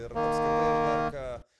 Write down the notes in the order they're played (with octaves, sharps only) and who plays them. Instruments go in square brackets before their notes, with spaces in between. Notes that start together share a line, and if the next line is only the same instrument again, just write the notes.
[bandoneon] D#3 A#3